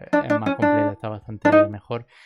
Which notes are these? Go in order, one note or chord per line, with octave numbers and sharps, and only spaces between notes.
D4
D4
C#4
D4
D4
D#4